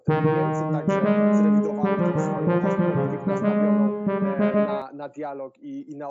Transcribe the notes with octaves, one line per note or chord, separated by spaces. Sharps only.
D#3
D#3
G3
G#3
G3
F3
D#3
F3
G3
F3
C#3
G3
G#3
G3
G3
G#3
G#3